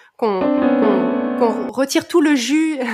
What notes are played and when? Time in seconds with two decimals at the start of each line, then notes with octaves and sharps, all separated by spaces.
0.41 C4 D4
0.57 C4
0.62 B3 C#4
0.82 A3 B3